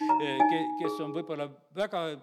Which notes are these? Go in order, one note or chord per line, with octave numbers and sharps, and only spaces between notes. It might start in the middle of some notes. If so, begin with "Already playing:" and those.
Already playing: D#4
A#5
D#4 G#5
G#4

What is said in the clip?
äh, kes on võib-olla väga